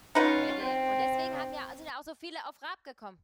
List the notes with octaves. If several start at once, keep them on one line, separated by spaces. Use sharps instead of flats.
C#4 D#4 F4 B4 F#5
C4